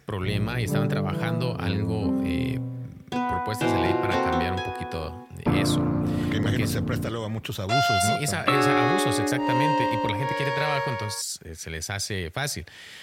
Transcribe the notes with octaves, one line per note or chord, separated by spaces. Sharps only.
A#1
D3 G3
E3
F2
G3 C4
B2
B3 B4
B2 E3 C5
F4
A#3 C4 F#4 A4
B3
G#5
G1 F2 A#2 D3
F5
D4 F#4 G#4 C#5 E6
C5 A#5
A#4 C#5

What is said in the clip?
problema y estaban trabajando algo, eh, propuestas de ley para cambiar un poquito eso. Porque imagino porque- que se presta luego a muchos abusos, ¿no? Sí, es abusos, exactamente. Y por la gente quiere trabajo, entonces eh, se les hace fácil.